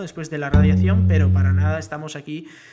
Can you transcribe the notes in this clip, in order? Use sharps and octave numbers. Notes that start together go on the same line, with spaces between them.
F#2